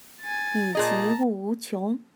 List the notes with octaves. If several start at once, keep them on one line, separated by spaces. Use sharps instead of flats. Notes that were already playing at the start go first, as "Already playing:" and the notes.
G#5 A6
A#2 G#4 D#5 A5 A#5